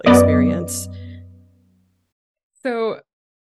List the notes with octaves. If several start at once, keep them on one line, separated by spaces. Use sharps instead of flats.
F#2 B3 D5 D#5 D6